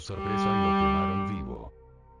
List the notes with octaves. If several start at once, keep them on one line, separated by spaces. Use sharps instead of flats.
G3